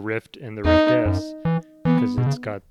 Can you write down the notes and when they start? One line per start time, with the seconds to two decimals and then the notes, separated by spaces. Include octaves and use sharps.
0.65 E2 D#4
1.06 F#2
1.45 E3
1.85 E3 B3
2.18 B2
2.27 C#3